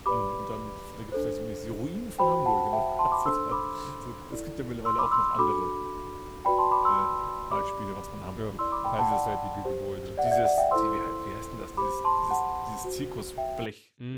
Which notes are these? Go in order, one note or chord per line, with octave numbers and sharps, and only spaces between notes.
G4 B4 D5 B5 D6
D4 A4 C5
F#4 C5 G5 B5
F#5 A5
E5 G5
A5 C6
B5 D6
D4 A4 C5 C6 E6
B5 D6
E4 A4 D5
C6 E6
B5 D6
C6 E6
D4 F#4 A4 B5 D6
F#4 B4 D5 G5 B5
A5 C6
B5 D6
C6 E6
G4 D5 B5 D6
E4 A4 D5 C6 E6
B5 D6
G5 B5
F#5 A5
D5 F#5
G4 C5
D5 F#5
E5
D5 F#5
D5 F#5
E5 G5
E4 A4 C5 C6 E6
G4 C5 B5 D6
A5 C6
F#5 A5
F#4 C5
E5 G5